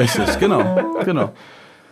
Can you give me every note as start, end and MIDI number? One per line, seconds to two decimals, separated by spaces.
0.20 0.40 37
0.45 0.60 66
0.63 0.78 54
0.81 1.00 64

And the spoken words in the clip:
Richtig, genau, genau.